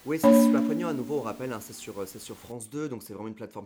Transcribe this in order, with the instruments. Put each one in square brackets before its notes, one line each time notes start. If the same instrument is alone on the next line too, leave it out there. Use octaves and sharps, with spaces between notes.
[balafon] A#3 D4 C#5 B5